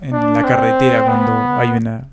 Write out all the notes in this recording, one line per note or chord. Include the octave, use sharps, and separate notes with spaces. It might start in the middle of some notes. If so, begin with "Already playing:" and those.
D4
C4
B3